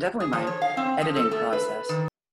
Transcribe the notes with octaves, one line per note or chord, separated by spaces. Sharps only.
G#4
F3
C#5
F5
C4
F3
A4
A3
B4
D#3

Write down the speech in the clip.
definitely my editing process